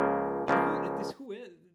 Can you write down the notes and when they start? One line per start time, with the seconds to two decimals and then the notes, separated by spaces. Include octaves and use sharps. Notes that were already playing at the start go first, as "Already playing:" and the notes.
Already playing: C#2 C#3 F3 A#3
0.48 C#2 C#3 F3 A#3